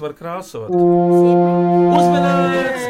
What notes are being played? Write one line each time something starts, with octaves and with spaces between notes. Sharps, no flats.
F3 F4